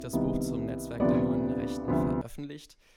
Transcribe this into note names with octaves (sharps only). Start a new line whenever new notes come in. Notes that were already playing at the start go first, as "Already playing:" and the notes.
Already playing: C2 C3
C2 C3 D#3 B3
D2 C3 F3 B3 D5
D2 C3 F3 B3